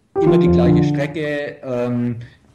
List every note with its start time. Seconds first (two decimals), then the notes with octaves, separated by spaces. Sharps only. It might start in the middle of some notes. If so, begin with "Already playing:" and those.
0.16 G4
0.26 F3 F4
0.46 F2
0.65 D3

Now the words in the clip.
immer die gleiche Strecke, ähm,